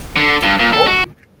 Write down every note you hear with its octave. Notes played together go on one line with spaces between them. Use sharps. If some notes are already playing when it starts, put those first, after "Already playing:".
D3
G2
A#2
A4
F#4